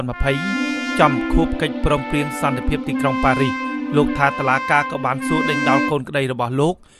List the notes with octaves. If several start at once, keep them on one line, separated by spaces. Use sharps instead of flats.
C4 F4
B3 D4
C4 E4
B3 D4
A4
C4
C4 C5
B3 D4
C5
C4
C4
B3 D4 C5